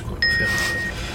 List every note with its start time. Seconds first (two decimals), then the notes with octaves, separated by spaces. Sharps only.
0.22 A#6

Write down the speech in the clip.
Quoi, faire, euh,